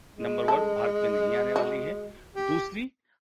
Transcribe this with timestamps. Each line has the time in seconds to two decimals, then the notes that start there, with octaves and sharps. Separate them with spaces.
0.16 G#3
0.48 A4
1.56 F#4
2.35 G4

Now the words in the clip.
नंबर वन भारत में नहीं आने वाली है। दूसरी,